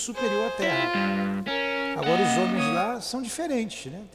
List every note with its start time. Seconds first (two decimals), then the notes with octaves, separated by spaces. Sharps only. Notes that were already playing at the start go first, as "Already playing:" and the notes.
0.14 G#4 C5
0.63 E4 F4
0.95 G2
1.47 C#4 A#4
2.03 A#3 D#5 F#5
2.56 C#5 D#6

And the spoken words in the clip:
superior à Terra. Agora, os homens lá são diferentes, né?